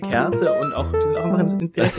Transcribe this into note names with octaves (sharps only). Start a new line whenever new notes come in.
G3
F4
A#4
D#5
E6
E2
A4
E5
G3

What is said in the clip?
Kerze und auch, die sind auch einfach ins, direkt